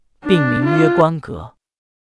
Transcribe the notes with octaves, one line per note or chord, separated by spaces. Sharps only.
D4
F4